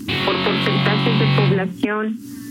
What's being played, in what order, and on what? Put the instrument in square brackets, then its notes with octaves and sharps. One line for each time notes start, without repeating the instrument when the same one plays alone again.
[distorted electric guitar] C#3 F#3